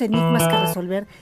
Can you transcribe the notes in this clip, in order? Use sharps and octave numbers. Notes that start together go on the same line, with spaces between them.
E3
E3
A4